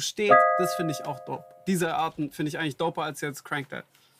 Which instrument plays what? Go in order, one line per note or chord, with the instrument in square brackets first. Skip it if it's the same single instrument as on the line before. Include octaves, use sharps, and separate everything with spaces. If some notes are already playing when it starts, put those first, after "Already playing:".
[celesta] C5 D#5 F5 D#6 G#6 B6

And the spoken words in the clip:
steht, das finde ich auch dope. Diese Arten finde ich eigentlich doper als jetzt Crank That.